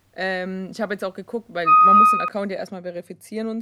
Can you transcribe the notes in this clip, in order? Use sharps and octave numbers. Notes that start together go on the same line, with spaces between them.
D#6